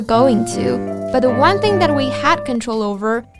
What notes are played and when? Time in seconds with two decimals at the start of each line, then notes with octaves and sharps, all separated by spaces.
0.12 A#2 F5
0.50 G2
0.87 E5
1.25 G#2 D5
1.63 G#2 D5
1.81 D5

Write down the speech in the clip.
going to. But the one thing that we had control over